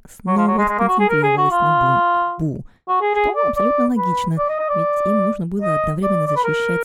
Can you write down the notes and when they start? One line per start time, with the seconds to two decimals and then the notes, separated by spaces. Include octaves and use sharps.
0.27 F#3
0.37 F3
0.47 F#3
0.58 G#3
0.68 G#3
0.79 A#3
0.88 F#4
0.99 G#4
1.09 A#4
1.23 G#4
1.37 F#4
1.51 F4
2.88 F#4
3.01 G#4
3.15 G#4
3.36 D5
3.56 D5
3.98 B4
4.38 D5
4.49 D#5
4.59 D#5
4.69 D5
5.62 D#5
6.03 D5
6.27 D5
6.36 B4
6.44 A#4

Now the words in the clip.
снова сконцентрировалось на бун и бу– что абсолютно логично, ведь им нужно было одновременно защищать